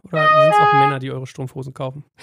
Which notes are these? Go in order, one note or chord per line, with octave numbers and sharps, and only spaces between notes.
D#5
G#4 G#5